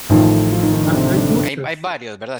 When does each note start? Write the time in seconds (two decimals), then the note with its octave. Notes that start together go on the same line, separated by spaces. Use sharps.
0.09 A1 A2 D#3 F3 D#4
0.52 F3 F4
0.63 D#3 D#4
0.73 D#3 D#4
0.83 D3 D4
0.94 C3 C4
1.16 D3 D4